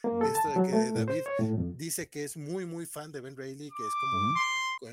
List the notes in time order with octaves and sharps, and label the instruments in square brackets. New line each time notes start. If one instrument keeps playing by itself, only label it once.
[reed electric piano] A#3
A4
A5
F#3
A3
A2
C5
C#5
A2
F2
[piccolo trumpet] D6
[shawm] C6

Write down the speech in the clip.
esto de que David dice que es muy, muy fan de Ben Reilly, que es como,